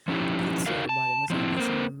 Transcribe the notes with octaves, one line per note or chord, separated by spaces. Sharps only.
F3 C#4 D#4 E4 G4
D#4 F#4 A#4 F5
A5
F3 C4 E4
A#3 C4